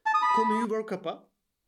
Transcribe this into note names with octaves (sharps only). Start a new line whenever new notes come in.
A5
D#6
B5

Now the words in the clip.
konuyu World Cup'a